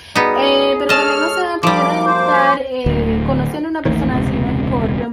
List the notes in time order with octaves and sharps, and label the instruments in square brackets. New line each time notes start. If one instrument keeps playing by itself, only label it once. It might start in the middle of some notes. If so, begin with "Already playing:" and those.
[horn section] B2 G3 [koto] B3 D#4 [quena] G#4
[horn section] G#3 A4 C#5 [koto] D#5 A5 [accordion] F6
[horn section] F#2 A#3 D4 [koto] F3 G3 [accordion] D6
[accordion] C5 [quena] D6
[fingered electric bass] D1 D2
A1 D#2 A2 D#3
E1 C#2 C3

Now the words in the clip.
Eh, pero también, o sea, pudieras estar eh, conociendo a una persona de signo escorpión,